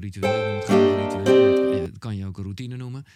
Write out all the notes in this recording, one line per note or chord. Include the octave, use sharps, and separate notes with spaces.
A4 C5 G5
A3 A#3 D4 G4 D#5
C4 G4 D5 D#5